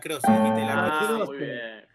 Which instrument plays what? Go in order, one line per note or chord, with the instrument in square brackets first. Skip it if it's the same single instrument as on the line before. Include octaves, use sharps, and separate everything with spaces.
[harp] A2 G5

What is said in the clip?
croce, dijiste la ah, muy bien.